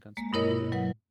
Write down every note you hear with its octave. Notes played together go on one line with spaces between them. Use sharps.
G#3 A#3
G2 B2 E4 A#4 C#5 D#5
E4
F#3 B4 F#5